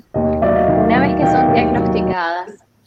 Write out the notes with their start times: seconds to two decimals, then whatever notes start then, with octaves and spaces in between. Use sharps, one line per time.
0.14 D#2 D#5
0.42 F#3 D5 E5
0.55 D#5 F5
0.68 D#3
0.96 F#3
1.22 D#3 F5 G5
1.49 D#2
1.76 F#3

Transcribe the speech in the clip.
Una vez que son diagnosticadas,